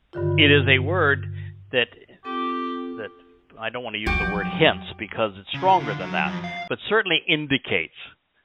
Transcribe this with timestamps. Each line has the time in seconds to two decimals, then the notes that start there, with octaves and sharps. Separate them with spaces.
0.13 G2 D3 D#3 F4
2.25 C4 F4 G4 A4
4.06 F2 F#3 F#4 G4
5.54 C#3
5.68 F4
5.80 D3
6.00 F#3
6.24 F2
6.44 F5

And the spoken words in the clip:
it is a word that that I don't want to use the word hints because it's stronger than that, but certainly indicates